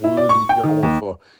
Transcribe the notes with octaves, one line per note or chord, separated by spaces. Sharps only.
E4
D5
C#6
G5
D#3
D#2